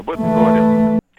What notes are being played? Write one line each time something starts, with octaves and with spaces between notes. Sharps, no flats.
E3 A3